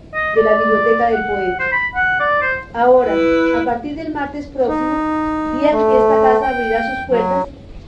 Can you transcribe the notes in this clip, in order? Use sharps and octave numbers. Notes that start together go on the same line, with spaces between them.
D#5
D5
F#5
C5
B5
F#5
D5
C5
E4 B4
D#4
A3
G5
F#3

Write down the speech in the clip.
de la Biblioteca del Poeta. Ahora, a partir del martes próximo, día en que esta casa abrirá sus puertas,